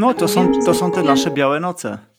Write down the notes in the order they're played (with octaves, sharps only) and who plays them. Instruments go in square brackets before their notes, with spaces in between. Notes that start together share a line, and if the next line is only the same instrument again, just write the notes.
[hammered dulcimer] G#4
A#4
C#5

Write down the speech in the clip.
No, to, są, to są te nasze białe noce.